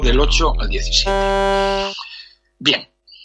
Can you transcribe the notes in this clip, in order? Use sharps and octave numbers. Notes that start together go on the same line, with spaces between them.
E1
G3